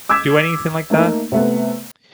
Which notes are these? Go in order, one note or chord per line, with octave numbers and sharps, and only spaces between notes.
D6 E6 G6 G#6 B6 E7
A3 A#3 D#4
C3 A3 B3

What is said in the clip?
do anything like that